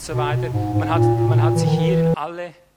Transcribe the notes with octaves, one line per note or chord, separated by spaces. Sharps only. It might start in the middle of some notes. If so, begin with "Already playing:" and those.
B2
B2
G#2
G#2
A#2
A#2
B2
A#2
E3
D#3
E3